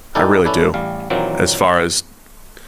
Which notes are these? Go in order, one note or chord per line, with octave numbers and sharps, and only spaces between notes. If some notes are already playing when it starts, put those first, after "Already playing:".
D#4 E4 A4 D5 G5 G#5
C#4 E4 A4 B4 D5
A1 G3 F5
A#2 D#3 E3 F#3 A#3 C4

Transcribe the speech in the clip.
I really do. As far as